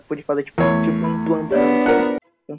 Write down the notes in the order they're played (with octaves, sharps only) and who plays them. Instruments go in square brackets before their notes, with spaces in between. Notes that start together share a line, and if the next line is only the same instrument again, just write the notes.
[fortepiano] E2 C#5 [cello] A3 [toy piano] A#4 B5
[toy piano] B5
[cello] B3 D4 [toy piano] G4 C#5 D5
[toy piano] E4 F4 C5 [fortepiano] A#4 F#5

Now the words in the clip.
que podia fazer tipo, tipo um plantão. Um